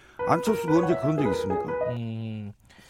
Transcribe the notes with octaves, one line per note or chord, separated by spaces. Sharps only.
B4
A#4
B4
C#5
F#5
E5
E5
G#4
B4
A#4
G#4
B4
D#5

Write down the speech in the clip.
안철수가 언제 그런 적 있습니까? 음.